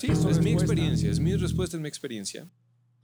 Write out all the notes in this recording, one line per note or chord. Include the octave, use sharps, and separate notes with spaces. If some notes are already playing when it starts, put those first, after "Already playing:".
E1 D#3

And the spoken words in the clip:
Sí, es, es mi experiencia, es mi respuesta, es mi experiencia.